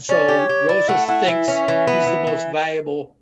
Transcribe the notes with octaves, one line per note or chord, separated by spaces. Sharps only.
C#4 D5
G4
C#5
G4
E4 D5
A3 F#5
E4 F#5
E3 E5
C#4
E3
B3
E3
E3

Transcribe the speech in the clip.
so Rosas thinks he's the most valuable